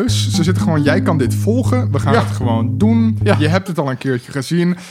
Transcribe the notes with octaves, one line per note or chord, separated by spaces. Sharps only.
G#2
G3
G#2
G#3
D4
G#2 C4
G#2
G#2
G#2
G#2 C4
G#2
G#2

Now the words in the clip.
Ze zitten gewoon, jij kan dit volgen. We gaan Ja. het gewoon doen. Ja. Je hebt het al een keertje gezien.